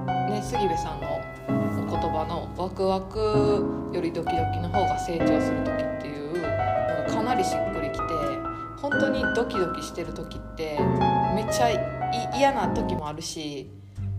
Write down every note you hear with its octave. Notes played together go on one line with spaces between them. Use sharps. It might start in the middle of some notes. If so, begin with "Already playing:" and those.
Already playing: C3 F#3 C4
F#5
G#5
E5
G#2 D#3 G#3 C#4 E5
G#5
E2 C#3 G#3 C#4 E4
F#5
F#5
D#3 A3 C4 D#4 E5
D#5
E5
F#5
E5
D#5
D#3 A3 C#4 E4 E5
F#5
E5
E5
D#6
E6
A2 G#3 C4 D#4 F#6
F#6
E6
E2 C3 F#3 A3 A5
G#5
E5
D#5
E5
F#5
G#5
G#2 F#3 C4 D#4 A5